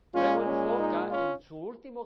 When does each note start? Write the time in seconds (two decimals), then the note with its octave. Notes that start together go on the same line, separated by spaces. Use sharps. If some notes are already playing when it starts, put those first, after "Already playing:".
0.14 A#2 G#3 C#4 F4
0.46 C#4
0.78 D#4
1.10 C#4 F4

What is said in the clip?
luego enfoca en su último